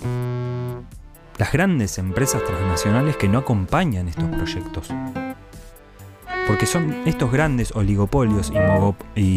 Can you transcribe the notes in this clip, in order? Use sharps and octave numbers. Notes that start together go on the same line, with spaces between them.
B2
G3 E4 A4 C5 C#5 A5
E3
D#4
C3
C4
F#4
B3
C#2 A3
D#3 G3 A#3 D#5